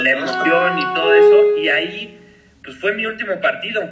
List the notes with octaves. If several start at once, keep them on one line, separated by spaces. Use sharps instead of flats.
F#4
G#4